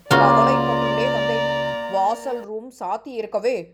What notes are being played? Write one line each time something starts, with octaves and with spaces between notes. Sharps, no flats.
C#2 A#3 F4 F#4 D5 A#5 C6